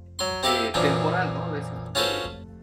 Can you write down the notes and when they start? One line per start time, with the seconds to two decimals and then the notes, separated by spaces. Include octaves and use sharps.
0.19 F#3 C6
0.43 C4 E4 G4 A4 F5
0.74 F#2 A#2 E3 F3 D4
1.95 C#4 F4 F#4 A4 B4 C5